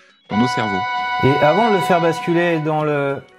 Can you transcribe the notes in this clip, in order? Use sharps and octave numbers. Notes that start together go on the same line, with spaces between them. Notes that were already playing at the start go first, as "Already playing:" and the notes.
F#5 B5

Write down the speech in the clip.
dans nos cerveaux. Et avant de le faire basculer dans le,